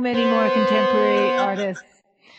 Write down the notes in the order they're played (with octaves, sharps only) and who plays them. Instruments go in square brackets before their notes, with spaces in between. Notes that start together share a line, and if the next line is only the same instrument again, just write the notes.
[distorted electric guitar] B3 [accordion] C5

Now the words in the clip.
many more contemporary artists.